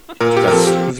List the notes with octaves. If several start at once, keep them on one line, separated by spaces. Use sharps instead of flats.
A#2 A#4
G4
A#4
F3 C4 A4
G4